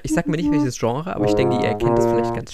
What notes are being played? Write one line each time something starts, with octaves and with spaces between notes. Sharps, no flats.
D#4
D4
D4
G#2 D#4
D#4
F4
A#2 F4
G4
A#4